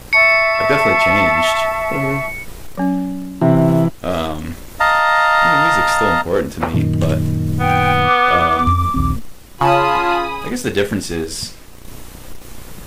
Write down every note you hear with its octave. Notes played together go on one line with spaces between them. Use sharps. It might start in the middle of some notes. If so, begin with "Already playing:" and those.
E5 A5 C#6 C#7
F#3 C#4
C3 E3
D#5 F5 A5 A#5
F#2 A#2 D#3
B3 G5
D6
F2
A#1 D#2 C4
C#3 F4 G#5 A5 B5 D#6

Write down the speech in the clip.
I've definitely changed. Um, you know, music's still important to me, but um, I guess the difference is